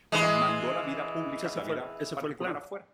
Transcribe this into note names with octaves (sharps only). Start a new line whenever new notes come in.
E3 G#3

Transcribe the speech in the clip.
O sea, mandó la vida pública, la vida ese fue el plan. afuera.